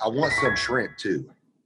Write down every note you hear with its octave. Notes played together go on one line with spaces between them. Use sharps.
A#6
B6
C#6
G#6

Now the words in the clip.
I want some shrimp too.